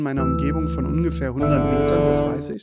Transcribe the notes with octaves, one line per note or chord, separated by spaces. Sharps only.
D2 E3 E6
G1 E2 D3 E5 E6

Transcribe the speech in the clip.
meiner Umgebung von ungefähr 100 Metern, das weiß ich.